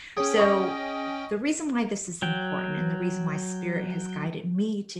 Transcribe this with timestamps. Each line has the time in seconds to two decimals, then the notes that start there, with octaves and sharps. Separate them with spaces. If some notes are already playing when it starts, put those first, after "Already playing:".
0.17 C#4 G#4 C#5 G5
0.37 D#5 C#6 A#6
2.22 F#3 G5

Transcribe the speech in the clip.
So the reason why this is important and the reason why spirit has guided me to